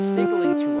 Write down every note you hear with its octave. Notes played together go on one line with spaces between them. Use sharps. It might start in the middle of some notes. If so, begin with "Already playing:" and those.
Already playing: G3
F4
D4